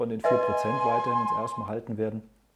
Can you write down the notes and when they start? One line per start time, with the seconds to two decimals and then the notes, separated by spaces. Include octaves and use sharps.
0.24 B4 D#5 E5 G#5 C6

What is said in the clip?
an den 4% weiterhin uns erstmal halten werden.